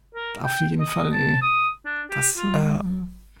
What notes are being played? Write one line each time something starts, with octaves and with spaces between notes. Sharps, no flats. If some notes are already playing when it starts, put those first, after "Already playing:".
A#4
G5
D#5
A5
D#6
D4
G4
F4